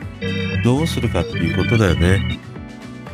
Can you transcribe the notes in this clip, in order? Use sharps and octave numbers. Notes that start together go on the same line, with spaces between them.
G2 E3 G3 A#4
E2 B2 F#3
A#4
G2 D3 G3 G4
E4
D4
C#4
E2 B2 F#3 D4
B3
A#3
A#3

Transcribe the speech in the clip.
どうするかっていうことだよね。